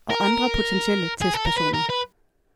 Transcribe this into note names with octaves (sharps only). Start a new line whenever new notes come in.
A#4
G#4
A4
A#4
B4
A#4
B4